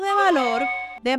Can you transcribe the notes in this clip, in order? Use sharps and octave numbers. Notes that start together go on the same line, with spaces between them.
D#6
C#5
C6
F#5